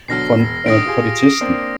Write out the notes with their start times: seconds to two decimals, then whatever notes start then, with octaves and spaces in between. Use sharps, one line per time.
0.08 B2 D3 F#3 F6 A#6 C7
0.39 E1
0.66 G#2 D3 D#3 D#6 A#6 D7
0.86 F4 G4 G#4
1.41 A#3 C4 D4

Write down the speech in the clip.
von äh, Polizisten.